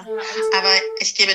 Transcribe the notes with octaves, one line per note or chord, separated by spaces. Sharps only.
A4